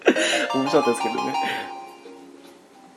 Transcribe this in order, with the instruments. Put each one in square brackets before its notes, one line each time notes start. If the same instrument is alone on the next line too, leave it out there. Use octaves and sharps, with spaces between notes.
[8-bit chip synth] C5 D#5
D5 F5
A#5 D6
G#5 C6
D6
G#5 C6
G5 A#5
G#5 C6
G5 A#5